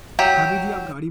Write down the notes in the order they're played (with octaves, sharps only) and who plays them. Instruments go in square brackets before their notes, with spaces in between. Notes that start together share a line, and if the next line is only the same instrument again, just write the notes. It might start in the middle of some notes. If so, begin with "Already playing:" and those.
[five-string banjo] F#3 G4